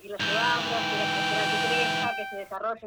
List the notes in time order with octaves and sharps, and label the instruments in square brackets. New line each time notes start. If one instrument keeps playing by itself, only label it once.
[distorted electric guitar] G#2 E3 [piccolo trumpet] G6
[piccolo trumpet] G5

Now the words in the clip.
que irlo llevando, esperar, que crezca, que se desarrolle